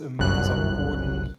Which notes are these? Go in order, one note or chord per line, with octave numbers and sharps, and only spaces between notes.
G1 C2 F#2 F#6